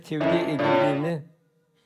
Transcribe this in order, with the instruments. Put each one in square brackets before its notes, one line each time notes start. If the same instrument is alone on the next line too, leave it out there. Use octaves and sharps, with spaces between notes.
[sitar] F2 [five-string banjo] C#4 E4
[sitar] A2 [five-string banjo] D4 F4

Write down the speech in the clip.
tevdi edildiğini